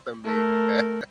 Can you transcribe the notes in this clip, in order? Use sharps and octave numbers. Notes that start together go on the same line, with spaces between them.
A3 A#4